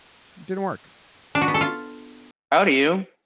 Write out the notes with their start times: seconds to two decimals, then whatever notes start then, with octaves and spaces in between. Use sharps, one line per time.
1.35 D4
1.41 F#4
1.48 B3
1.54 A4
1.61 F4